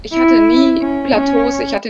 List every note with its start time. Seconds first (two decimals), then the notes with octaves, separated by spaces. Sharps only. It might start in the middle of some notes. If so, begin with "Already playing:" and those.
0.14 E4
0.81 C#4
1.15 C#4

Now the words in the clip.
ich hatte nie Plateaus, ich hatte